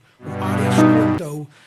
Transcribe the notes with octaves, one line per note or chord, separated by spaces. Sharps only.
G2 B2
D#4